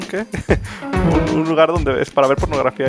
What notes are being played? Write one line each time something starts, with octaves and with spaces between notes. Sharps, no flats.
C#4
F#3
E3
D#4